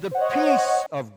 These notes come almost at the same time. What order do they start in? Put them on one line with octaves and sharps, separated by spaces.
C5 F#5 C#5 D#5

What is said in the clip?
the peace of